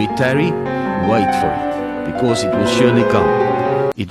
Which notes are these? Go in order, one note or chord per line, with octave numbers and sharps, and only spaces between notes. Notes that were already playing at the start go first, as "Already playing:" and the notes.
Already playing: F#2 G#5
A#3
C#3
F#3
C4
G2
C4 G5
G5
C4
F#5
D4
D4
B3
B3
F#3 F5
E5
F#3
A#2 C5
B4
A#2
B4
G#3 B4
C5
B2 G#4
G4
B2 F#4
G4
C#4
F#4
C#3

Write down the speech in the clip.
it tarry, wait for it, because it will surely come. It